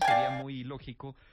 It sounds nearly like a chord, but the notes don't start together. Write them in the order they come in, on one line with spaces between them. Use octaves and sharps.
G5 G#5 F5 D5